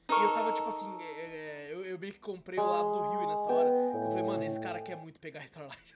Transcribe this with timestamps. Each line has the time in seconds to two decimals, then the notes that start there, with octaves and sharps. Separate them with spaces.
0.09 D#4 A4 A#4 C#6
2.57 G#3
3.49 B3 G5
3.94 A2